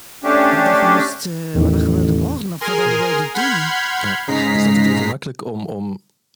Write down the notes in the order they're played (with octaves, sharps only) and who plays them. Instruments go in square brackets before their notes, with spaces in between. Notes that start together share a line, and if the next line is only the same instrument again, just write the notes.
[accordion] A3 C#4 D4 G4
[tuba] A1 [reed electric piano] E2 D#3
[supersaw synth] G#4 A#4 G#5 A#5 C6
F#5 B5 C6 F6 G6 G#6
G#2 C#3 G#3 A#5 B6 C7